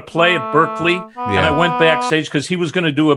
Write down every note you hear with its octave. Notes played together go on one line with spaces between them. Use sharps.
A3
B3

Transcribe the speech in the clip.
play at berkeley yeah, and I went backstage because he was going to do a